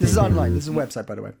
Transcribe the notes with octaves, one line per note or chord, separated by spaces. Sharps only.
G#2
E2
G#2
F2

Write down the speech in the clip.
this is online. This is a website, by the way.